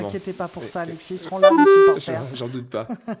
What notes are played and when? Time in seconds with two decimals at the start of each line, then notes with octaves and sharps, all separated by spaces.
1.43 D5
1.50 E4
1.58 D4
1.65 G4